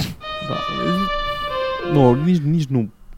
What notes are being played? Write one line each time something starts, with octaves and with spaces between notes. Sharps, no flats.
D#5
D5
D5
C5
F4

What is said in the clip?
Da, zi- nu, nici, nici nu.